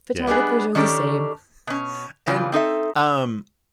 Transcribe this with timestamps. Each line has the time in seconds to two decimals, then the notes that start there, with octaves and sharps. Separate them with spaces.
0.27 G3 G#3 B3 D4 G#4
0.75 D#3 C#4 D4 G4 A4
1.67 B2 C#4
2.27 C#3 E3 G3 F4
2.52 C4 D#4 A4 E5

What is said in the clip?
Photographers are the same. And um,